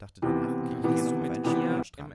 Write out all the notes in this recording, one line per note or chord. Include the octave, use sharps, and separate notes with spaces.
C3 E3 B3
C3 E3 B3
C3 E3 B3